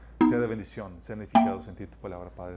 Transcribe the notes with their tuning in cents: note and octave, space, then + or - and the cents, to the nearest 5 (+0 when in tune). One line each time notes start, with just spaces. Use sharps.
B3 +0 D#4 +0
A#3 +0 E5 +0 G5 -10